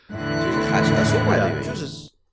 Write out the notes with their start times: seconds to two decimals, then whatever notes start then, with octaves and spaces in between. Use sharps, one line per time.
0.13 E2 A2 D3 E3 E4 F#6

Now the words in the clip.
其实还是他说过呀品牌的，原因。就是